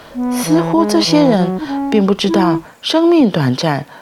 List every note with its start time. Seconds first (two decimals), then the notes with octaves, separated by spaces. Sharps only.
0.15 B3
0.45 E3
0.76 G#3
1.06 E3
1.36 F#3
1.60 D#4
1.67 C#4
2.28 E4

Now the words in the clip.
似乎这些人并不知道生命短暂